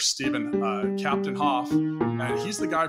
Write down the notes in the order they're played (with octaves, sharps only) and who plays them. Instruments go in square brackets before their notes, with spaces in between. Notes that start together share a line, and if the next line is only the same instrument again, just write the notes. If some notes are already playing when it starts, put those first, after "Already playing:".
[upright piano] D4
G3
G3
G3
D4
D#3
A#2
G#4
D#4